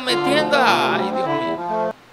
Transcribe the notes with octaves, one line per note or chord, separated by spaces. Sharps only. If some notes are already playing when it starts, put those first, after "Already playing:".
D3 F4
D2
F3
A#3
C3 F4
D2
G3
C4
D3 E4
E2
F3
A3